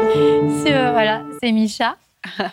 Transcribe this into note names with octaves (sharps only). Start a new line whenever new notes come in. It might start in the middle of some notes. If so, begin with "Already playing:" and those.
Already playing: A3 A4
D3
D3
D3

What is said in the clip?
voilà, c'est Micha.